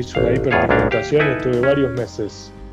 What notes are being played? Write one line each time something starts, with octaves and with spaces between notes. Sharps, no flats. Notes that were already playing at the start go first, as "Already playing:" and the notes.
A1 F5
E2 A2 F4 G#4 C#5 F5
B1 G#2 C#4 D4 F5
G4 F5
D#4 E4 A4 B4 G#5
C#4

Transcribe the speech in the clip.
hizo una hiperpigmentación y estuve varios meses